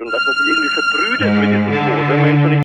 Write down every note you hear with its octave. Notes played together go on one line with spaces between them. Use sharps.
F6
G#2
D3